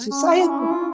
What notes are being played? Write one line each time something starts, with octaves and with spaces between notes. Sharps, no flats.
C#4
E4
C#4
E4
F4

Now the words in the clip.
society